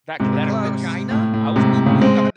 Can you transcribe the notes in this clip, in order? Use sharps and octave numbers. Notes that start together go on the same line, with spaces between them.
G#2 C3
A2
A2
G#2 C3
A2
A2 C#3
G#3 C4